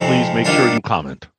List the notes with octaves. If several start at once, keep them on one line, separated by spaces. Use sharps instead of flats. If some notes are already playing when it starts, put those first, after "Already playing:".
Already playing: F2 C3 D#3 G#3 C4
D#3 G3 D4 F4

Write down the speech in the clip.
Please make sure you comment.